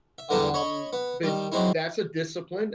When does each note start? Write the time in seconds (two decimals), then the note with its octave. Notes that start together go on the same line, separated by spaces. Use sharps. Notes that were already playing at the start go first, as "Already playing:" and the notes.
0.18 E5
0.30 E2 D3 G3 B3 D4 A#4
0.54 C#5 D#5 B5
0.93 B3
1.23 D#3 G3
1.52 F#3 G#3 C4 D#4 E4